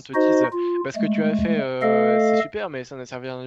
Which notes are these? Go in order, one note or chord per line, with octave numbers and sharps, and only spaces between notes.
D#4 F#4 C5 D#5
F4
G#3 A3
A3 A4 D#5 F5